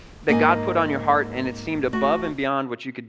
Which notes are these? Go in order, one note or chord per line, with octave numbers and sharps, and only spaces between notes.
G#2 A#3 D#4 G5 G#5
A3 F#4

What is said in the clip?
that God put on your heart and it seemed above and beyond what you could